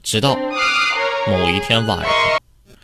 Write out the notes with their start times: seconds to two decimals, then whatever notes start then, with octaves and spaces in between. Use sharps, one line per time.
0.23 C4 D4
0.56 D6 D#6 F6 F#6 C7
0.96 A#4 C#5 A#5
1.35 G#4
1.72 F#6
2.04 A#4 D#5 E5 C6 C#6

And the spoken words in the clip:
直到某一天晚上，